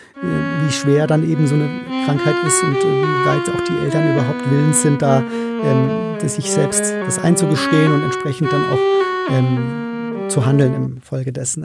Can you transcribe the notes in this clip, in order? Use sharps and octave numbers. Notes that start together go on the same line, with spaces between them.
C#4
B3
B3
C4
F4
F#4
G4
F#4
F4
E4
B3
A#3
A#3
A3
A3
G#3
G3
G#3
F#3
G3
C#4
F#4
F#4
G4
F#4
C4
A#3
G3
A3